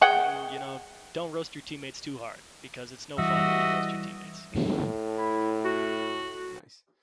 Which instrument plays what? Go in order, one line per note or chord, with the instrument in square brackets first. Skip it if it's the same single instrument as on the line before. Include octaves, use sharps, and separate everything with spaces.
[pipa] G#4 F#5 G5
[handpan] E3 G3 [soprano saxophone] F#4 [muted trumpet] D#5 [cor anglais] E5
[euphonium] A2
[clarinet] E4
F#4